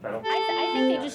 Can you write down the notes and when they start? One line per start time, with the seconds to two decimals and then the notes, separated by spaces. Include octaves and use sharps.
0.24 G4 A4
0.48 F4
0.72 C4